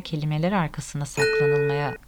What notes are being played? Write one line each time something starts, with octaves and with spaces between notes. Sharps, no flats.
A4 F#6 A#6 D#7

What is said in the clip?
kelimeler arkasına saklanılmaya